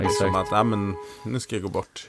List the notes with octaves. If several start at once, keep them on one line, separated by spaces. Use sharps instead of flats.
G#4 B5